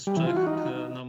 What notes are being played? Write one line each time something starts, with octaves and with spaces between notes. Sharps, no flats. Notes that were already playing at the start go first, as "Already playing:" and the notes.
G3
E3
F4
F#4
D#4